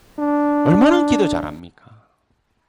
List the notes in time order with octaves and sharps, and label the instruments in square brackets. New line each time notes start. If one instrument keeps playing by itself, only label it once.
[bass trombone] D4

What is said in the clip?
얼마나 기도 잘합니까?